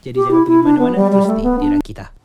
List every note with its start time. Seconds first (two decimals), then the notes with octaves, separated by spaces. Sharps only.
0.15 G4
0.31 E4
0.47 E4
0.64 D4
0.79 B3
0.95 G3
1.11 G3
1.27 A3
1.43 B3
1.60 D4